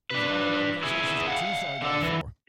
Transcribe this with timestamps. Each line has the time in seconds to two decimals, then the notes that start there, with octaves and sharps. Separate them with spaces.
0.10 D4 B4
0.83 E4 G#4
1.28 F5 F#5
1.82 D3 A4
2.03 E3